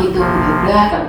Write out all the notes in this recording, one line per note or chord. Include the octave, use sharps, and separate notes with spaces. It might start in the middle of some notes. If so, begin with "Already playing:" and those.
C3 F3 A#3